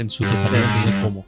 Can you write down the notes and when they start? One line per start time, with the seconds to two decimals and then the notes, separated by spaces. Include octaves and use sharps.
0.22 G2
0.54 G#2
0.87 G2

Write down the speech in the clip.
en su totalidad, Claro. entonces ¿cómo?